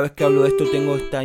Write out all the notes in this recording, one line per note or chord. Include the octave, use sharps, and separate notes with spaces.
G4
E4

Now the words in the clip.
vez que hablo de esto tengo esta